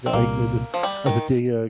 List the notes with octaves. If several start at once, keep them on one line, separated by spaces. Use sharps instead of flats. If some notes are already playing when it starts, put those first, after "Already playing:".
C4
C2 A#2 G3 A#3
F3
G3
D#3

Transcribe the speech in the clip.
geeignet ist. Also der